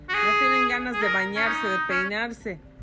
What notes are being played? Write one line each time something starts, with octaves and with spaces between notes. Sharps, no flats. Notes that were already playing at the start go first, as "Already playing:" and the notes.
F#4
G#4
G#4
A#4
C#4
D#4
C#4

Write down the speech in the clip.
no tienen ganas de bañarse, de peinarse,